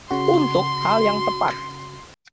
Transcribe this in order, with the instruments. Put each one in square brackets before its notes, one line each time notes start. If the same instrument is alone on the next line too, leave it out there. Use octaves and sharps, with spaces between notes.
[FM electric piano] C#3 F#4 [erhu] C6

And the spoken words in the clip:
untuk hal yang tepat.